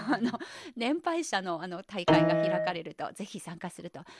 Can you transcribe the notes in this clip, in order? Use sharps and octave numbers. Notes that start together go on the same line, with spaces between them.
D#3 E3 D#5